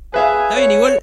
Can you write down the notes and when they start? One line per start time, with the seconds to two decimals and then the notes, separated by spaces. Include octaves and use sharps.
0.14 G#4 B4 E5 F5
0.54 C#5